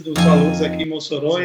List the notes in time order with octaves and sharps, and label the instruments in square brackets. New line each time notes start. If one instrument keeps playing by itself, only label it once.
[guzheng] F2 G#5 [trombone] D#4